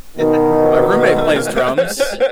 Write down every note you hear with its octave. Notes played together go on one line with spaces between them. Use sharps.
B2 D#3